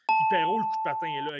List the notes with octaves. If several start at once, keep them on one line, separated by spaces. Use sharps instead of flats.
A5